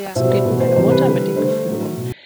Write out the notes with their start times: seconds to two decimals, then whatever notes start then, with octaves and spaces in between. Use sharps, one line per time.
0.15 B2 G3 C5 E5
0.30 B4 D5
0.45 B2 A3 B4
0.60 C5
0.76 C3 E3 G3 C5
0.91 B4
1.06 D3 G3
1.36 D3 A3 C5
1.67 A2 F#3 A3
1.97 B2